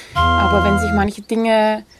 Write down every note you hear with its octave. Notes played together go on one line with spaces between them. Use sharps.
E2 F5 C6